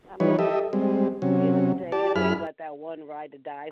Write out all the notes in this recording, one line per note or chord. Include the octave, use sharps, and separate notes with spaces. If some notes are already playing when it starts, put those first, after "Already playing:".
E3 F3 G3 D#4 B4 C#5
G4 A4 D#5 E5
G3 G#3 C4
C3 F#3 C#4
G4 D5 A5
F#2 E4 G#4 B5 F6